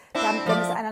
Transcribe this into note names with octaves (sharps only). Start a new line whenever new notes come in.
C4 D4 E4
F3 D5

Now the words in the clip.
dann, wenn es einer